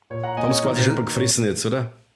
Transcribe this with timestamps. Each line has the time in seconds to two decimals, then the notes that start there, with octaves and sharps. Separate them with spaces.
0.10 A#2 C#5
0.23 F#5 A#5
0.37 A#3 D#5 G#5
0.50 C#5
0.63 D#3 A#4
0.89 A#3 A#4
1.15 A#2 C#5